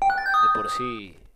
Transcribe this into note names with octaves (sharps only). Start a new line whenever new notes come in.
G5
F#6
A6
G6
D#6